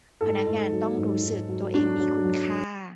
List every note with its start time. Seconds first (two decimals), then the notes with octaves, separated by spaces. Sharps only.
0.21 G#2 A4
0.46 G#2
0.72 F#3
0.97 G#2
1.23 G#2
1.48 F#3
1.74 F#3 D4
1.99 F#3
2.24 F#3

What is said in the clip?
พนักงงานต้องรู้สึกตัวเองมีคุณค่า